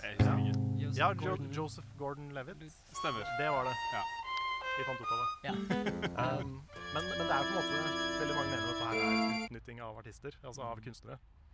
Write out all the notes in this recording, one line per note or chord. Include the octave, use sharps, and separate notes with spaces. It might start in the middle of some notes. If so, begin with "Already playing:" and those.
G#2 C3
C#6
F5
A#5
C6
C5
D#6
G3 A3
G#3 B3
F2
G2 B2 B5
F2 D5 G#6
E4
A3 F5 D7